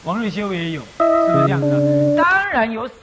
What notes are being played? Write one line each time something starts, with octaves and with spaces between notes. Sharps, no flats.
E4 D#5 E5
C#3
D4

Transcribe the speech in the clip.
王瑞修也有，是不是这样子啊？当然有